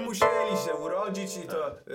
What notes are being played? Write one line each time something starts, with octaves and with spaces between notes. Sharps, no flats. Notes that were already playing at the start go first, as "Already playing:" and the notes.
A4 B4 D5 E5 C6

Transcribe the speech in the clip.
musieli się urodzić i to Tak.